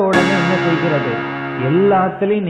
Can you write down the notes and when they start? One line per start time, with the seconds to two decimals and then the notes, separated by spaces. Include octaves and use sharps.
0.13 C#2 C#3 G#6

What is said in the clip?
உடனே என்ன செய்கிறது? எல்லாத்திலையும்